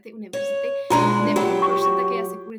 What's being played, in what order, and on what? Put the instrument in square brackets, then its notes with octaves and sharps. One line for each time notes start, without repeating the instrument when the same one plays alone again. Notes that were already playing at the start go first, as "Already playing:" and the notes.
[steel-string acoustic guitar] C#5
[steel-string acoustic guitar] B2 G#3 D4 [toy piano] F4 A#5
[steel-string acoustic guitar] F#3 G4 [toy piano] F4
[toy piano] C#6